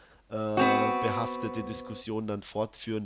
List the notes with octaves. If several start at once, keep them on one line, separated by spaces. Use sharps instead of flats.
B3 C4 F#4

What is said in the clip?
äh, behaftete Diskussion dann fortführen.